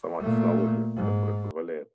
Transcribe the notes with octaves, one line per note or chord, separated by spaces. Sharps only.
A#2 A3
G#2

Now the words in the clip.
сама технология, которая позволяет